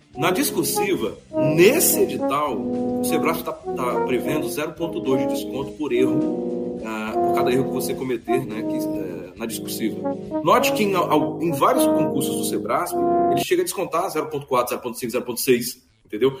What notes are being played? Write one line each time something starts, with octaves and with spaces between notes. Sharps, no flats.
F2 C#3 G#3 F#4
G#4
G#2 F3 B3 D#4
D#4
C#4
A#1 A#2 G#3 B3
F#4
F2 F3 B3 F#4
A#4
D#4
D#2 D#3 G#3 D#4
C#4
A#1 A#2 F#3 B3 D#4
F2 F3 G#3 B3 F4
A#1 G#2 D#3 F4
D#4
G#2 D#3 F#3
C#4
D#4
G#1 G#2 D#3 C#4
D#4
C#4
G#2 D#3 F#3 A#3 D#4
G#1 F#2 C#3 F3 B3 F4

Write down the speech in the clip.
Na discursiva, nesse edital, o Sebrasp está tá prevendo 0,2 de desconto por erro, uh, por cada erro que você cometer né, que, uh, na discursiva. Note que em, em, vários concursos do Sebrasp, ele chega a descontar 0,4, 0,5, 0,6 Entendeu?